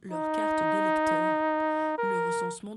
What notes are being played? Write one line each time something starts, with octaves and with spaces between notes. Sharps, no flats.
D#4
A#4